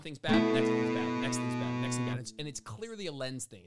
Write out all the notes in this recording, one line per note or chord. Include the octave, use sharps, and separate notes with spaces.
B2 A3 B3 E4